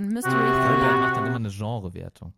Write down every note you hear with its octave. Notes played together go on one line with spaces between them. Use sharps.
C3 F#4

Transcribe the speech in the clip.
einen Mystery Thriller. Robert macht dann immer eine Genrewertung.